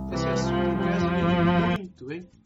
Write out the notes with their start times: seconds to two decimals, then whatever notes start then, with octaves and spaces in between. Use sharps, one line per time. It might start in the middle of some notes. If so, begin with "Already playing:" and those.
Already playing: C2
0.12 C3 E3
0.35 C2
0.46 F3
0.57 C2
0.78 F3 G3
1.00 F2
1.22 G1
1.44 G1